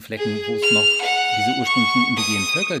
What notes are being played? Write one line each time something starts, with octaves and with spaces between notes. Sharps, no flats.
G#4
F6
F#5
C#6
D#6